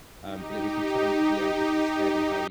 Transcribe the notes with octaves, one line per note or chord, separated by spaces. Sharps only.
D#4 G4